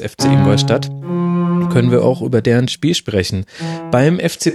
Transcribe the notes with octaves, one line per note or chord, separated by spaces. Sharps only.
C#3
F3
E3